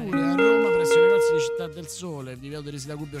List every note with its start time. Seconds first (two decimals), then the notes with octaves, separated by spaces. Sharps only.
0.13 C#4
0.38 A#4
0.64 A#4
0.91 A#4